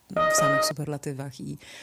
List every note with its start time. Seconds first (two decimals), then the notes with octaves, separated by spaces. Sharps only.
0.17 D#5
0.38 D#5